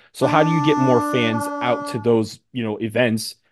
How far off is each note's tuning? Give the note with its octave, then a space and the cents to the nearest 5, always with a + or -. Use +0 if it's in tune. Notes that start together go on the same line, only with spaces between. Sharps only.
D4 +5
D4 -30